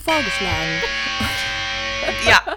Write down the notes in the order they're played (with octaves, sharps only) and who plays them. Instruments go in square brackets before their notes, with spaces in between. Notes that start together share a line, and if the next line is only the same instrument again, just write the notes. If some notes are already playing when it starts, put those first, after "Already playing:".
[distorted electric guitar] C#5 G5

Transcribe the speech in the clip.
vorgeschlagen. Und ja,